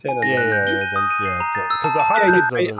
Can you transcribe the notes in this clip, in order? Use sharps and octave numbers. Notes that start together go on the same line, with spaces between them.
G#5
A#6
F#6
G6
G7
D#7
D#6
D#7
C7
A#5
A6
E6
A5
A5
F#6
G6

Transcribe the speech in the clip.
10, and Yeah, then yeah, yeah. Then yeah, because the, hot Yeah, you- doesn't.